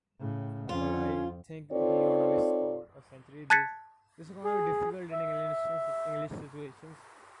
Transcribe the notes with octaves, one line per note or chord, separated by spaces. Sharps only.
A2 C#3
F2 C#4 F4
C4 D#4 F4 A4 C#5 D5
A5 F#6 G#6 A6 B6 C#7
G#4
E5